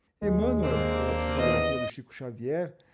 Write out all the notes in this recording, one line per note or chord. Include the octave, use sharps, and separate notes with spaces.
D#2 G#3
A#3 C4 D4
E2 D#5